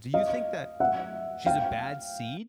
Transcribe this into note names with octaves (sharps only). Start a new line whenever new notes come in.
D#5 F5
E5 F#5
F5 G5